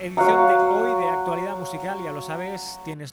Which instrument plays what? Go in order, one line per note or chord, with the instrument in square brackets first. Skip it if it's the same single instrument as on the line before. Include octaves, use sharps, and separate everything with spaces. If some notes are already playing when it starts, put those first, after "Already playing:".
[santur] F#3 F5 F#5 A#5